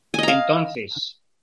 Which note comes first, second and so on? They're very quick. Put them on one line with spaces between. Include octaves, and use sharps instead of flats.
G#5 D#5 A#5 F5